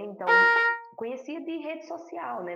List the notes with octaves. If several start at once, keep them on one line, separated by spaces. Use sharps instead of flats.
A#4